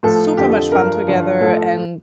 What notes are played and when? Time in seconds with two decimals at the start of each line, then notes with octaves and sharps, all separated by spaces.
0.03 A2 F3 A4
0.37 F2 D3 F3 G4
0.49 A4
0.72 G2 F3 A#4
1.07 G2 D3 F3
1.41 A2 F3 A4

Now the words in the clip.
super much fun together and